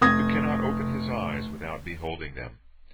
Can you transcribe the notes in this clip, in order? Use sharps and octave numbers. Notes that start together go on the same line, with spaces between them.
F1 D#6 G#6 A#6